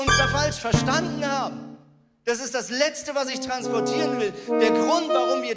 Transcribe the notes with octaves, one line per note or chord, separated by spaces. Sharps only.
E1 D6 G6 G#6
D3 A#3 C4
C4
C#3 B3
A#3 D#4
F4 D#5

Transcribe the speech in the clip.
uns da falsch verstanden haben. Das ist das Letzte, was ich transportieren will. Der Grund, warum wir